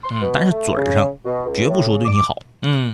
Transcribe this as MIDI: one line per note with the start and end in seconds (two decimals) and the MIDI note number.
0.03 0.20 84
0.22 0.44 47
0.50 0.76 57
0.77 1.07 49
1.25 1.45 47
1.46 1.67 37
1.70 1.83 45
1.87 2.02 49
2.06 2.24 86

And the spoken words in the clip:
嗯。但是嘴儿上绝不说对你好，嗯。